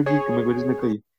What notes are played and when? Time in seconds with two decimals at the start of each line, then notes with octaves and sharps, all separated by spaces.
0.06 G#4 C#5